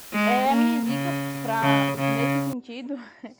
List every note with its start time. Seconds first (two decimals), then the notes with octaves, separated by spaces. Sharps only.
0.13 G#3
0.50 A#3
0.88 C#3
1.62 C#3
1.99 C#3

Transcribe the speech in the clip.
É a minha dica para nesse sentido